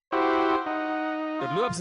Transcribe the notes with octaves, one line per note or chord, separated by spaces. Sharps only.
E4 F#4 G4 C5
D#4 F#5
F4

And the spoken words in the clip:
Terloops